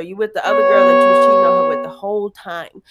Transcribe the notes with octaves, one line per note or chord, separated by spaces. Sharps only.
B3 G4 C#5